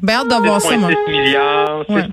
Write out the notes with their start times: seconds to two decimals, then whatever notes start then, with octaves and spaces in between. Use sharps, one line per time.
0.19 A#4
0.54 G#4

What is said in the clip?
Ben, hâte de voir ça, moi. 6,6 milliards, Ouais.